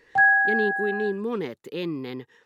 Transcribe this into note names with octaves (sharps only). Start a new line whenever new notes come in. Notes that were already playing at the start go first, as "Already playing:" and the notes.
G5 G#6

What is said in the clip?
Ja niin kuin niin monet ennen,